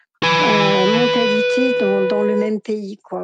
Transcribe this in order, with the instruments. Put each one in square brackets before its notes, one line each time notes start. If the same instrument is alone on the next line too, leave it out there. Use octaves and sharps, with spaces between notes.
[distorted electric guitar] B4 G#5